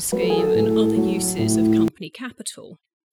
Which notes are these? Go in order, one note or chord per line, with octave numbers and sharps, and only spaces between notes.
F#3 B4
A4
G#4
A4
A2
F#3
A2